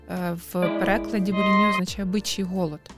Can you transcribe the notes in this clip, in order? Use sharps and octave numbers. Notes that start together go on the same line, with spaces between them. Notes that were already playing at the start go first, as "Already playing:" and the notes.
G#3 E4 D5
D#5 C6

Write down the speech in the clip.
В перекладі булімія означає бичий голод.